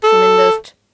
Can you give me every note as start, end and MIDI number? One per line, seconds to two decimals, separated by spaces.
0.03 0.54 69